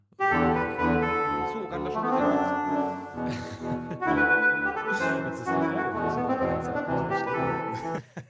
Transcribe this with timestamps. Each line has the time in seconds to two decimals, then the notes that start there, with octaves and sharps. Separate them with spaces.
0.20 G4
0.31 E2 D3 A4
0.55 B4
0.78 D3 B4
0.80 E2
1.01 A4
1.25 D2 D3
1.71 D2 D3
1.95 A3
2.02 B3
2.10 C4
2.19 F#2 D3 D4
2.65 F#2 D3
3.13 E2 B2
3.58 E2 B2
4.01 F#4
4.06 D2 D3 E4
4.17 B4
4.29 B4
4.41 B4
4.52 D2 D3
4.65 G4
4.76 A4
4.87 B4
4.99 F#2 E3 C5
5.46 F#2 E3 F#4
5.61 E4
5.77 F#4
5.93 E2 B2 A3
6.04 A3
6.16 B3
6.28 C4
6.39 E2 B2 C4
6.63 B3
6.74 D4
6.87 D2 C3 E3
7.10 G4
7.26 B4
7.33 D2 C3 E3 A4
7.83 E3